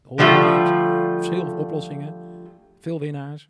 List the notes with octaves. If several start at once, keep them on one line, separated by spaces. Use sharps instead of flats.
D3 F3 G3 A3 F4